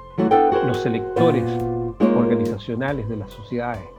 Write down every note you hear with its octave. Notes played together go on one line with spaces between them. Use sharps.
E3 F#3 A3 F#4
B3 D4 A4 B4 F#5 G5
F#4 G#4 A#4 C5
A#2 B3 F4 F#4 B4 C5
G#3 A#3 D#4 F4 A#4 C#5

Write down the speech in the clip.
los selectores organizacionales de las sociedades?